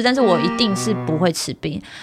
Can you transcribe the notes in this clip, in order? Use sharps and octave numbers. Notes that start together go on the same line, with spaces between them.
A#3 G4
B2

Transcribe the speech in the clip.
但是我一定是不会吃冰